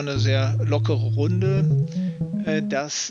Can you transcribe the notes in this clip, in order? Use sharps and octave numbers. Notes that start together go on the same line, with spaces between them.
A2
C#3
D#3
C#3
E3
F#3
E3
E3
G#3
G#3